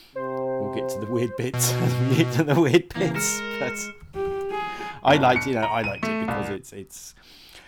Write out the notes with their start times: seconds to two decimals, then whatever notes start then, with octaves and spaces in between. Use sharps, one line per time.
0.16 C3 C5
1.54 B2
2.96 C#3 E3 A#3
3.15 G#3 A#4 F6 C#7 E7
4.15 G4
4.51 G#4
5.07 G1
5.36 C#7
5.63 A#5
5.84 D#7
6.03 A3
6.28 C2